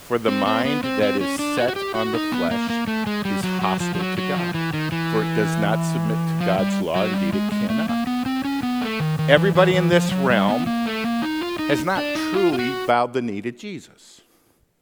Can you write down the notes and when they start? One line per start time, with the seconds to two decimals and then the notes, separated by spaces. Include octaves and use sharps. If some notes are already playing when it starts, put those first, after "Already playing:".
0.28 C4
0.46 C4
0.65 B3
0.84 C4
1.02 C4
1.21 C#4
1.39 D4
1.57 F#4
1.68 F#4
1.76 G4
1.95 F#4
2.14 D#4
2.32 B3
2.51 A#3
2.70 A#3
2.87 A3
3.07 G#3
3.25 G3
3.44 F#3
3.62 F#3
3.80 F3
3.95 F3
3.99 F#3
4.18 F#3
4.36 F3
4.54 E3
4.73 D#3
4.92 E3
6.41 F3
6.59 G3
6.96 F#3
7.14 G3
7.33 G#3
7.52 G#3
7.70 A3
7.89 A#3
8.07 B3
8.26 C4
8.45 C#4
8.63 B3
8.81 A3
9.00 D#3
9.19 D#3
9.37 E3
9.55 E3
9.74 E3
9.92 F3
10.11 F#3
10.30 G3
10.49 B3
10.67 A#3
10.86 A3
11.04 A#3
11.22 D#4
11.41 F4
11.59 D#4
11.97 D4
12.15 D#4
12.34 F4
12.53 F4
12.59 F#4